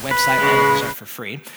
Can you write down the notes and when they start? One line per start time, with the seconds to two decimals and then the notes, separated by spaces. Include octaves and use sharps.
0.11 B4
0.38 C#3 G#3